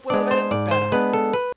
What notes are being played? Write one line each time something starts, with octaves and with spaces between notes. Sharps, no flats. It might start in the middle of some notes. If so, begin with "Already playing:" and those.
G#3 B3 D4 D5
C5
G#2 D5
C5
G#3 B3 D4 B4
A4
B4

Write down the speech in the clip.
puedo ver en tu cara,